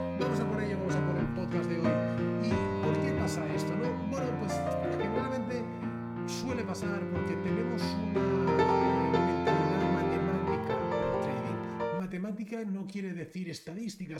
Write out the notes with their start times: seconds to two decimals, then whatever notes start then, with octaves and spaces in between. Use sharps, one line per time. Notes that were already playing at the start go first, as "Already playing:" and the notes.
Already playing: F2 C5 D#5
0.19 D3 G3
0.52 F2
0.84 D3 G3
1.19 A#2
1.51 F3
1.84 A#2 C5 D#5
2.18 F3
2.51 G2
2.83 D#3 G3
3.17 G2
3.50 D#3 G3
3.83 F2
4.17 D3 F3
4.49 F2 D5 F5
4.66 C5 D#5
4.82 D3 F3 F4
4.99 F4 A4
5.16 A#2 A4 C5
5.49 F3
5.82 A#2
6.16 F3
6.49 G2
6.82 F3
7.15 G2
7.48 F3
7.81 F2
8.15 C3 G3
8.47 F2 A#4
8.59 A4
8.68 G4 A#4
8.81 C3 G3
9.14 F2 F4 A4
9.47 D#3 G3 F4 A4
9.80 F2 F4
10.02 G4
10.13 D#3 G3
10.47 A2 G4 A#4
10.69 A4 C5
10.79 F3
10.91 A#4 D5
11.02 C5
11.13 A2 G4 A#4
11.47 F3
11.80 A#4 D5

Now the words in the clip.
Vamos a por ello, vamos a por el podcast de hoy. ¿Y por qué pasa esto? No, bueno, pues generalmente Suele pasar porque tenemos una eh, mentalidad matemática del trading. Matemática no quiere decir estadística.